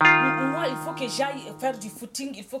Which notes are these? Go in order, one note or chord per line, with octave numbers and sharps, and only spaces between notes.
D#3 F4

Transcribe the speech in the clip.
moi, il faut que j'aille faire du footing, il faut